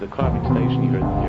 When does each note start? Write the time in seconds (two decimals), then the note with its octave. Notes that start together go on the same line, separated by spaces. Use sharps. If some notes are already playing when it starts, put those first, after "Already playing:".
0.21 D#2 B2 F3
0.33 C2 A#3
0.49 B2 D#3 B3 C4
1.00 F1 C#2 G2 D4